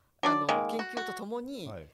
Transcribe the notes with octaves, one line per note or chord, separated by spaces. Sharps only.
F#3 D4 D5
D#3 G#3 A#3
F#4
F#4